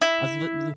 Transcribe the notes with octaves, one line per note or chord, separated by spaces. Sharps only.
E4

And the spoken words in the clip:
Also